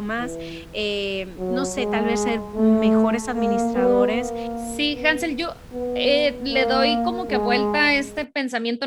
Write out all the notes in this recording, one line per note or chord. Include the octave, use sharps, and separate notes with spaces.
E3
F#3
G#3
A3
A#3
B3
A#3
B3
B3
A#3
G#3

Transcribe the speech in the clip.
más, no sé, tal vez ser mejores administradores. Sí, Hansel, yo eh, le doy como que vuelta a este pensamiento,